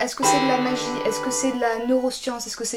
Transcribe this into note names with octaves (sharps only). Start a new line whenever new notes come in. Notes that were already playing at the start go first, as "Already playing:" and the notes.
D3 D#3 C4 G4 G#4 B4 G5 B5
D4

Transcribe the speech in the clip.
Est-ce que c'est de la magie Est-ce que c'est de la neuroscience Est-ce que c'est